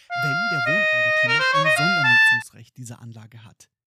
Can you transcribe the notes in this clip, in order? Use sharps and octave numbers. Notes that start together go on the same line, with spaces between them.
F5
D#5
A#4
C5
C#5
D#5
F5
A5